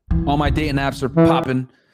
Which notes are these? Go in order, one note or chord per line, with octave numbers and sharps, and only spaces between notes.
E3
C#3
E3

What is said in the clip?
All my dating apps are popping,